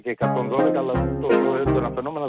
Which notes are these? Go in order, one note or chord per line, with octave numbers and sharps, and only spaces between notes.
C#3 G#3 C#4 G#4
F3 C4 D#4
C#2 C#3 F3 C4
F3 G#3 C4 F4 A#4
C2 C3 D#3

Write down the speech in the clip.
και 112 αλλά τόσο έντονα φαινόμενα